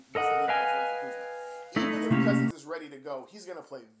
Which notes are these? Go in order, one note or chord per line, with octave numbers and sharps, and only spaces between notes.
A4 A#4 D#5 F#5
B4 D#5 F5 G5 G#5
A3 D#4 E4
C3 A3 A#3 C#4 G4